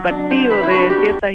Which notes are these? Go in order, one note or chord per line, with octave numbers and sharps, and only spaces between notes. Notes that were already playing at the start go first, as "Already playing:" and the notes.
Already playing: F#3
D4
D4 C5
G3 B4
E4
D4 F#4
B3 G4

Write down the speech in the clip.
partidos de ciertas